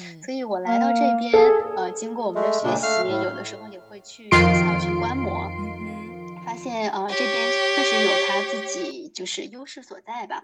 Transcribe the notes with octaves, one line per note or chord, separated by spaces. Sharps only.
A#3
G#4 A4
G#3 A3
A#2 C#3 D4
A3 F5 F6
A2
F2 D#3 F4 C6 C7 D7
G4 C#5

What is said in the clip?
所以我来到这边，呃，经过我们的学习，有的时候也会去学校去观摩。嗯哼。发现呃，这边确实有他自己就是优势所在吧。